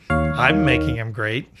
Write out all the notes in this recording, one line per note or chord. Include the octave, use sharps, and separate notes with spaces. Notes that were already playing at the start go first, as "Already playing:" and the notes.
D#2 C#5 F5
D#2
D#3
D#3